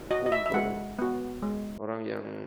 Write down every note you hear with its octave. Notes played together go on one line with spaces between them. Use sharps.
F#4 D#5
D#5
E5
E5
G#3 F#5
B3 F#4
G#3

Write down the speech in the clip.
kumprung. Orang yang